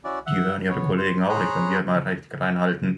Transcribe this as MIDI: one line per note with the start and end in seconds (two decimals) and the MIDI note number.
0.04 0.19 61
0.04 0.19 64
0.04 0.19 66
0.04 0.19 74
0.26 0.55 76
0.26 0.55 78
0.70 0.91 59
0.70 0.91 73
0.97 1.18 72
1.29 1.77 68
1.29 1.77 72
1.29 1.77 73
1.29 1.77 82
1.29 1.77 83
1.29 1.77 90